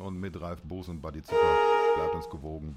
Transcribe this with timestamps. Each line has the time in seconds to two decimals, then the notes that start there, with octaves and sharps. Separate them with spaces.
1.30 G#4 A#4